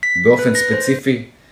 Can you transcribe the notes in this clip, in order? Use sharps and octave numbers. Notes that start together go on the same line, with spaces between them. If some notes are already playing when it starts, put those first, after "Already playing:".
B6
B4
A#6
C5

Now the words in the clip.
באופן ספציפי.